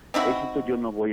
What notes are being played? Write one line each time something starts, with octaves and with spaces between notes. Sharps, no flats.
C4 D#4 E4 F#4